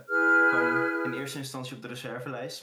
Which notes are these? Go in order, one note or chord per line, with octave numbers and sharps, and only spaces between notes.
E4 G#4 B4 F6